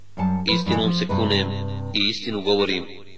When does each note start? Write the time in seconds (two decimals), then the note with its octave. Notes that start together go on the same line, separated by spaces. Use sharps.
0.17 F#2 G3 F#5 A5
0.48 F3 B4
0.66 G2 B2 E3
0.83 F3
1.09 G2 C3 B4